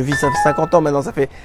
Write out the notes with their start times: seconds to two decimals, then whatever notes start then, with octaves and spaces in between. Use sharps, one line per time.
0.12 A6
0.23 B5
0.35 G#5
0.46 E6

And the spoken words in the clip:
vis 50 ans maintenant, ça fait